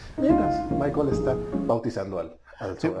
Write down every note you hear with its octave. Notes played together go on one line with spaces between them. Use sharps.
D#4
C#2 C#3 G#3 C#4 F4
C#2 C#3 F3 A#3 C#4
G#1 G#2 F3 A#3 D#4 G#4
F3 G#3 C#4 F4 C#5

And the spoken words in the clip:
mientras Michael está bautizando al, al Sí, Solar.